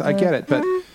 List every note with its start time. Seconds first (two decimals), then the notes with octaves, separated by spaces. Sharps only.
0.04 G3
0.48 D4
0.63 F#4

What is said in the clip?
I get it, but